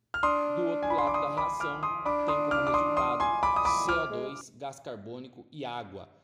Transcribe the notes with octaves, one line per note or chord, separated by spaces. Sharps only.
F6
D4 C6 D#6
G#5
B5
C6
D6
C6 D#6
B5 D6
D6 F6
C6 D#6
D4 B5 D6
C6 D#6
D6 F6
D6
C6 D#6
C6 D#6
G#5 C6
B5 D6
D#6
B5 D6
F3 D6 F6
G#3